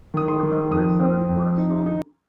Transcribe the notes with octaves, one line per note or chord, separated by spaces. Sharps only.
D#3 D#6
C6
D#3
F2 D#6
C4
F2
D#4
D#4